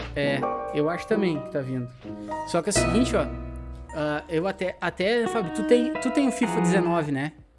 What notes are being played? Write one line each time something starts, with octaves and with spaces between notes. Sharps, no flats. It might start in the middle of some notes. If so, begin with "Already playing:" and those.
G#3 B3 D4 F4
A#4 C5 D5 G5 C#6 D6
F#3 G3 E4 F#4
D#5
G#2 D#4
D#5 A#5
B1 A#2 E3 B3 D#5 E5
A#5
F#4
D#4
B4 E5 F5
E3 F3 G#4 F#5 A#5
A5